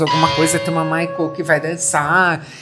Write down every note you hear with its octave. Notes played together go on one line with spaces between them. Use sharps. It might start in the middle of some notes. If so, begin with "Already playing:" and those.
C#5 B5